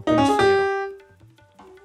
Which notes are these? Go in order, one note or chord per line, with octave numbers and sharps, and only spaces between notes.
D#4
C#4
G#4
G4